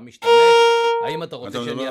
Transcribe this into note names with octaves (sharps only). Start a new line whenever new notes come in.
A#4